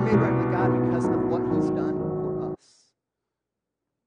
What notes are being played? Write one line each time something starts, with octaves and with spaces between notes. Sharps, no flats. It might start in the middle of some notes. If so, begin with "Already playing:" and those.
Already playing: C2 B2 G3
C2 B2 G3
B1 A2 F#3 B3
B1 A2 F#3 B3
G#1 G#2 D#3 F#3
G#1 G#2 D#3 F#3